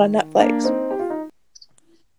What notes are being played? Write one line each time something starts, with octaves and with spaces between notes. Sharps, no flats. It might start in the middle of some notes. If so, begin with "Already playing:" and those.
Already playing: D#3
A#3 D4
C4 D#4
G4
F4
D#4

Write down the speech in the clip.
on Netflix.